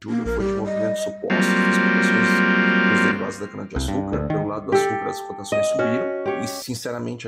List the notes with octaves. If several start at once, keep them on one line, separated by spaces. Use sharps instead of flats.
A#3
A#1 A#4
G3 G4
D#5
F#3 G3 A#3 C4 F4
C2
G2
D2
D#3
G4 A4
D#5
C#4 F#4
G4 C#5